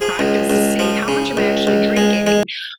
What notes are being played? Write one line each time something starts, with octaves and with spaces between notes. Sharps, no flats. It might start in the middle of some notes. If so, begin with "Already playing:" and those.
Already playing: F3 G#4
C#2
C#2
F3
C#3
C#2
C#2
G#3
G#3